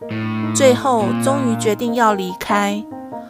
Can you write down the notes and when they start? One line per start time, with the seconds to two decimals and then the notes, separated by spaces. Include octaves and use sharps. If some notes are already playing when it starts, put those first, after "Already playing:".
0.11 A2
1.01 A#2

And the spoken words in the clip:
最后终于决定要离开。